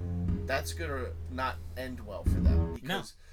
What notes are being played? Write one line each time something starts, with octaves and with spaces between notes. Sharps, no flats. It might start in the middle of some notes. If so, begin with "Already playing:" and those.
Already playing: F2
E2
F2
F2
E2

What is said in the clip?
that's gonna not end well for them because